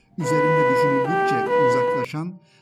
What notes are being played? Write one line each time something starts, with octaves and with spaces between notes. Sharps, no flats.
B4
G4
B4